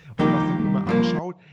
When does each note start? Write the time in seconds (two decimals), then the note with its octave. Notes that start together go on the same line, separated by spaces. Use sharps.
0.19 G2 D#3 F3 A#3 D#4 G4
0.42 F3
0.59 A3
0.64 G3
0.86 G2 F3 G3 A#3